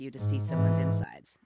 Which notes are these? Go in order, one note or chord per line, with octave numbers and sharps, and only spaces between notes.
G#2
G#2 E3